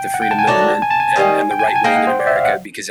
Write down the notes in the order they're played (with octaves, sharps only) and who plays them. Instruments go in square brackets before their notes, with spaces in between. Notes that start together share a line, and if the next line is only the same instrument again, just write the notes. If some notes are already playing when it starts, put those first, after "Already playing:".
Already playing: [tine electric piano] G5
F#5
G5
A5
G#5
[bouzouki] D#3 F#3 A3 D4 [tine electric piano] A5
[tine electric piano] G#5
A5
G#5
[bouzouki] D#3 G3 A#3 D#4
[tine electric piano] G5
G#5
A5
G#5
[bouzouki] A#3 D#4 G#4 [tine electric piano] G5
[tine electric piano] F#5
C5
D5
E5
F5
F#5